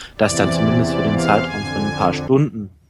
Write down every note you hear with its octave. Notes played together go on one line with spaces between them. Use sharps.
E2 C3 E3 D5
D5
F5
F2 D3 G#5